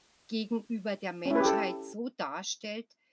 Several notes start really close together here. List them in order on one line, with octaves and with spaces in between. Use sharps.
C#4 E4 B4 G4 A4